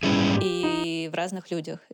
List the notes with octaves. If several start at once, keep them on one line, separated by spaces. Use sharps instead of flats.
G#2 G3 C#4 E4 G#4
G4
D#4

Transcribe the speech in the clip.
и в разных людях.